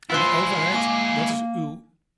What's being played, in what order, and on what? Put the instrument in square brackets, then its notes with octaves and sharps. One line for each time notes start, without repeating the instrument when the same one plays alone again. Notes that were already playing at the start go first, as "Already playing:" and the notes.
[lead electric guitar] G#3 E4 [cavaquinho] F4 B4 C5 [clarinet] E6
[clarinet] A#3 [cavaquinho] G#5 D6